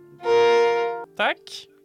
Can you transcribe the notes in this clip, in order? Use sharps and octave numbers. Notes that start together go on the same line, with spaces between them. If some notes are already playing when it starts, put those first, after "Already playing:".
F4 A#4